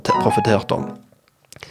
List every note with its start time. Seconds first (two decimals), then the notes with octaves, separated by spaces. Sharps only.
0.09 B5
0.14 B2 F#3 B3 A#5
0.30 G#5
0.46 B2 A#3
0.77 A#2 G#3 B3